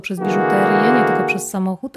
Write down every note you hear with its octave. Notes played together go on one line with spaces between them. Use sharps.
D3 E3 A#3 F#4 G#4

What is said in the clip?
przez biżuterię, nie tylko przez samochód,